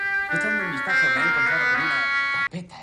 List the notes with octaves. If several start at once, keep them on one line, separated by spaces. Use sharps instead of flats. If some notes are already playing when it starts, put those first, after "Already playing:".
Already playing: G4
D4
C#4
C4
A#3
B3
C#4